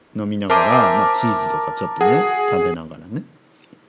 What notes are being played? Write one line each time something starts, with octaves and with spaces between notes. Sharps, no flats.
A#4 C5 E5 G#5 A5 D6
F#4 G#4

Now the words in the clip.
飲みながら、まあ、チーズとかちょっとね食べながらね。